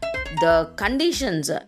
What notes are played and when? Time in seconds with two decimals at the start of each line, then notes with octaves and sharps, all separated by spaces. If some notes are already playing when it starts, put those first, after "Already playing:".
0.02 E5
0.14 C5
0.25 C#5
0.37 A#5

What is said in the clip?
the conditions